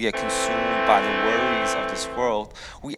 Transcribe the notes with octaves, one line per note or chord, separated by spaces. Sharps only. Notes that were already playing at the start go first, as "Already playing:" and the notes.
E3 A3 C4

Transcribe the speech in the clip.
get consumed by the worries of this world, we